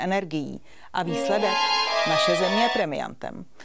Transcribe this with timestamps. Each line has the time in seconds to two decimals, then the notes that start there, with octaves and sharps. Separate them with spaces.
1.03 A#3 C#4
1.40 A4 G#5 B5 C6 F6 G6
1.89 D#5 E5 G5 G#5 D6 D#6
2.42 B4 E5 F#5 A#5 C#6 A6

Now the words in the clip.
energií. A výsledek? Naše země je premiantem